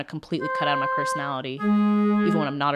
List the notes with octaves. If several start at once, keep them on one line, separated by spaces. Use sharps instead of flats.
C5
G#3 G#4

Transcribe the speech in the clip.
to completely cut out of my personality, even when I'm not